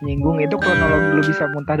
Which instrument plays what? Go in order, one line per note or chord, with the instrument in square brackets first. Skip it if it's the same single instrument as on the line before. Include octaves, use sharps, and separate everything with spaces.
[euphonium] C#4
[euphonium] G2 [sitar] G3 [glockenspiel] G6